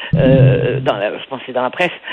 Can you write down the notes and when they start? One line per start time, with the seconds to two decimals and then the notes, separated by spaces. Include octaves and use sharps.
0.13 D#3
0.19 D3
0.26 C4
0.32 D#3
0.38 C3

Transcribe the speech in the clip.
euh, dans la, je pense que c'est dans la presse,